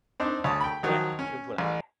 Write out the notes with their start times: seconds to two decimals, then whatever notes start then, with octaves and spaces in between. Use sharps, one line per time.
0.20 C4 D4 D#4
0.44 D2 C#5 A5 D#6
0.61 G5 B5
0.83 D#3 F3 F#3
1.19 C#4
1.58 A1